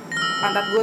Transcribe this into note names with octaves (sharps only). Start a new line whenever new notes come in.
A#6
F6
E6